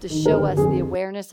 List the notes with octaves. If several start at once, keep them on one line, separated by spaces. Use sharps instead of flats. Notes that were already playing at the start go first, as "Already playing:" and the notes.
D#3
G1 A#4
G1
F2 G#4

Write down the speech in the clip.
to show us the awareness